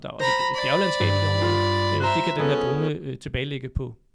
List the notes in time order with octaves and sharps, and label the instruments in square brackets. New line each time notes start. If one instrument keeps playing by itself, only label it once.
[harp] C5 [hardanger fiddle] A#5 B5
[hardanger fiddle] D5 B5
[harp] G2
F4
[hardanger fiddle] C5 E5 [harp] A#5 F#6
[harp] B3 G#4 A4 [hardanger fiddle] C#4